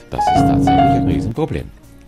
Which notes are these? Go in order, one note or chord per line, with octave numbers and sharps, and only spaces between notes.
G#5
F#5
G#1 F#2 C#3 F5
F#5
F5